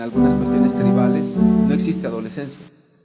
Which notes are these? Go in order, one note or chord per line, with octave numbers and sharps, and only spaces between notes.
D2 C3 G3 B3
G3 B3
E2 B2 G3 B3
D2 F#3 A3